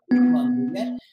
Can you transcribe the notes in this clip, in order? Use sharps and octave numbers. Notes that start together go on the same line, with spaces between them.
B3